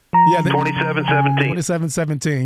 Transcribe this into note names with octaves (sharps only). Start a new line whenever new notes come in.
F3 A#5
C#3
C#3
C#3 G#5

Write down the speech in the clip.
Yeah, 27-17. 27-17.